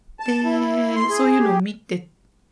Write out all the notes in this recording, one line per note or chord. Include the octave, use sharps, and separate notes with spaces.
A5
E4
C6
G#4
G4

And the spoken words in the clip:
で、そういうのを見て